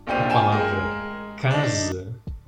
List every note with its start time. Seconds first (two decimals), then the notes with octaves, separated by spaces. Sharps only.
0.07 B1 A#2 D4 G4 C5 D#7
0.29 F4 G5 G#5 E7
0.52 G#3 A#4
1.51 D4 D#4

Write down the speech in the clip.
a palavra casa,